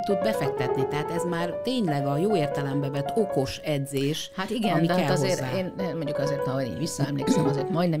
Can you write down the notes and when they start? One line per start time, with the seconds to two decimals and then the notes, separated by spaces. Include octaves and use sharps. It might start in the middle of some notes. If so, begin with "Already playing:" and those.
Already playing: F5
0.10 D5
0.22 C#5
0.34 B4
0.45 G#4
0.57 A4
0.63 F#4
0.69 G#4
0.75 F#4
0.80 G#4
0.93 A4
1.05 A4
1.16 B4
1.28 B4
1.40 D5
1.52 D5
1.88 F5
2.00 D5
2.12 B4
2.30 F5
2.37 D5
2.44 C#5
2.51 B4
2.58 A4
2.71 B4
2.82 A4
2.94 C#5
3.06 F5
3.19 D5
3.30 C#5
4.64 F5
4.73 D5
4.90 C#5
5.08 A4
5.79 B4
6.06 D5
6.15 C#5
6.22 B4
6.27 C#5
6.38 B4
7.22 A4
7.33 B4
7.45 G#4
7.58 F#4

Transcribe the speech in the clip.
tud befektetni. Tehát ez már tényleg a jó értelembe vett okos edzés, Hát igen, ami de hát kell azért hozzá. én mondjuk azért, ha így visszaemlékszem, azért majdnem